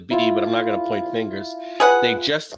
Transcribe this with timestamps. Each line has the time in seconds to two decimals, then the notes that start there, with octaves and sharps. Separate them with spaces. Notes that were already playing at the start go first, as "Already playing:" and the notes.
0.11 E4 F4
1.80 G#4 B4 F#5